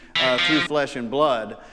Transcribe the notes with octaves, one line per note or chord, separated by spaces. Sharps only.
E3
F3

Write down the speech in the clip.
uh, through flesh and blood,